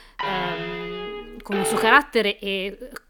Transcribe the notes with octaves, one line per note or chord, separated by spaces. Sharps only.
G#4 B5
G4 A4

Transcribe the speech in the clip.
ehm, con un suo carattere e